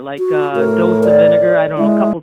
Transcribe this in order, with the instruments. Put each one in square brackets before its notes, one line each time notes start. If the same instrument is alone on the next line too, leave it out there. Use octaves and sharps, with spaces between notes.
[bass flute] F#4
[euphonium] A2 [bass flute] A#4
[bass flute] D5
[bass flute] G#3 [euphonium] E4